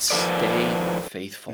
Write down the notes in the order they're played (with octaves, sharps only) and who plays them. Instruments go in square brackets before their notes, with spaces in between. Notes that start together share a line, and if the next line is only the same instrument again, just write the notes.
[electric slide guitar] D#3 F3 A4 B4 D5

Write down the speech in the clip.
stay faithful.